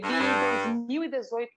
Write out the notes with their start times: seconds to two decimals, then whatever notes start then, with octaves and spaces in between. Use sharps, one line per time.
0.03 G2
0.11 E3
0.19 G2